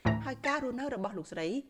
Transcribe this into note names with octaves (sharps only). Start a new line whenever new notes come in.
D2 A2 E3 A#5
A5 B6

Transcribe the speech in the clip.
ហើយការរស់នៅរបស់លោកស្រី